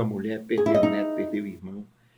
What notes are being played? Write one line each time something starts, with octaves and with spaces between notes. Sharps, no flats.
G#4
E4
D#5
D#4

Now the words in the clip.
a mulher, perdeu o neto, perdeu o irmão,